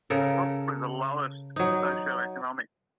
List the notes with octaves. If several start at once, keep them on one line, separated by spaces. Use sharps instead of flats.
C#3 A4 A#4
F#3 D#4